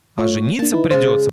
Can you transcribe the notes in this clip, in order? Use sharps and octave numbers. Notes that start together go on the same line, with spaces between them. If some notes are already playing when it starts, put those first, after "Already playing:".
A3 F4 C#5
A#3 D4 A5
D#4 E4 B4
C#3 G#3 F4 C5